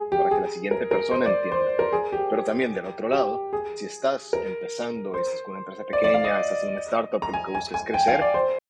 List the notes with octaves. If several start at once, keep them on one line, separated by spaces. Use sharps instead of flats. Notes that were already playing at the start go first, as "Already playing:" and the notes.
Already playing: G#4
G4
G#4
A#4
A#4
C5
D5
C5
A#4
G#4
G4
G4
G#4
A#4
C5
D5
D5
F5
D#5
A#5
G#5
G#5
G#5
G5
F5
D5
C5